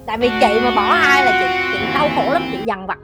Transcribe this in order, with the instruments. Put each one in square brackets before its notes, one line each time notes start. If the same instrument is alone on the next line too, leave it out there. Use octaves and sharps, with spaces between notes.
[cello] A3 [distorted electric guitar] D4 [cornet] F#4
[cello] F4 F#5
[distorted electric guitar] C4
[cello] D#2 E3